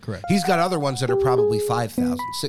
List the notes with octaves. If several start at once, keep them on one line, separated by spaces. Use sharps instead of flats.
F5
F#5
G4
G#4
B3
B5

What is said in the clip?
Correct. He's got other ones that are probably 5,000,